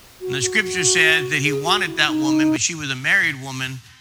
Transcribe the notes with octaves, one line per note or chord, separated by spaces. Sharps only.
F#4
F#4
F#4
G#4
F#4
E4
D#4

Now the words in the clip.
And the scripture says that he wanted that woman, but she was a married woman.